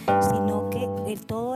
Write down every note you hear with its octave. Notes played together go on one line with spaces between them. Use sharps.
G2